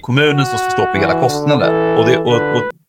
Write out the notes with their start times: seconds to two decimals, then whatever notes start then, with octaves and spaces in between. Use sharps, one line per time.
0.28 F#4
0.94 E3
1.28 D3
1.62 E3 A4
2.28 D3 B4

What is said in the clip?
kommunen som ska stå för hela kostnaden. Och, det, och, och,